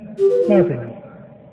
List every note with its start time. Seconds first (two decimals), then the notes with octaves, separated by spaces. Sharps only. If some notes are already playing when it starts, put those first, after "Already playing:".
0.18 G4
0.30 B4
0.42 F4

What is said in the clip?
باطنا